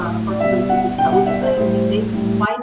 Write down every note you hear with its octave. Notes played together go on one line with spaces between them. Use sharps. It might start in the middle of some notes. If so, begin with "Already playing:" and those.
Already playing: A2 F#3
D5
B2 G3 E5
F#5
B2 G3 G5
F#5
E5
C5
A2 G3
A2 G3